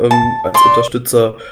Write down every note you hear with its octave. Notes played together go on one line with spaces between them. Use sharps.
A5
D5 C6